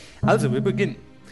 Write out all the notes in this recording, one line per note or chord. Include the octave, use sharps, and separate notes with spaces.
C3 G#3 A3